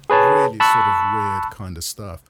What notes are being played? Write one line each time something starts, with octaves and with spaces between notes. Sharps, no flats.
G#4 B4 C#5 A5
A5 B5 C#6 E6 F#6